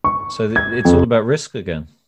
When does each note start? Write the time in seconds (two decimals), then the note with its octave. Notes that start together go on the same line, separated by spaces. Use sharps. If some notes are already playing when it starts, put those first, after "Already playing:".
0.04 C#6
0.56 G#6
0.85 F2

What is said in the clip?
So it's all about risk again.